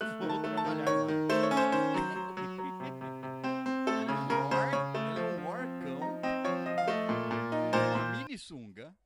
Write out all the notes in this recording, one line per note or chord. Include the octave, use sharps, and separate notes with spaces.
A3 F#6
D#3
A5
A3
A5
D#3
D#3 C#5
D#3
A3 C5
C#5
C#4
C5
D#3 C5
F#3
F#3
F#3
F#3
C3
C3
C3
C4 C5
C4
A3 A4
C#3
C#3 A#4
C#3 C5
C#3 C#5
A3
F3
F3
C4
F3
D#4 A#5
C4 D#5
F3 C#5
F3 D#5
F5
A3 D#5
A#2
A#2
D#4
A#2 C5
A#2